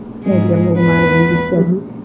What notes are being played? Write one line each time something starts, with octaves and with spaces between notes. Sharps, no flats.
G#2 G#3
E2 B4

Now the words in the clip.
maybe a little money and you said, Mhm.